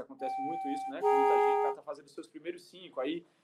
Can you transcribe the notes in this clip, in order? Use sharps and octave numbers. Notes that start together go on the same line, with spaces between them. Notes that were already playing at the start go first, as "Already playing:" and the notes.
G5
G#4 G5 A#5